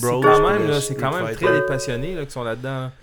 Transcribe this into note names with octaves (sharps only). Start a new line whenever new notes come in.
D#4 G#4 C5 D#5
F#4 A4 C#5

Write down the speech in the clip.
Bros. quand puis même, c'est quand même Fighter. très des passionnés là, qui sont là-dedans.